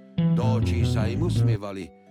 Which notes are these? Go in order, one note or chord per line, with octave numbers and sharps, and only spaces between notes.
E3
A2
F2
B2
G2
A1
A#2